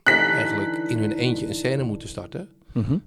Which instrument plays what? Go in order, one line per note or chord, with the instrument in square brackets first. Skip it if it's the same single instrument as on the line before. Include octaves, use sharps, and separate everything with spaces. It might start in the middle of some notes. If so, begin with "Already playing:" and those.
[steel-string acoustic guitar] D3 E3 D#4 [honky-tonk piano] F#6 B6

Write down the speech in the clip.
eigenlijk in hun eentje een scène moeten starten. Mhm.